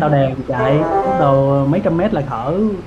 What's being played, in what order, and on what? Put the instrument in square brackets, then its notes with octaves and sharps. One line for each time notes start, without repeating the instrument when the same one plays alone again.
[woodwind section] A3
G#2
E3
G3
C4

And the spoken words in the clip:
tàu đèn chạy. Lúc đầu mấy trăm mét là thở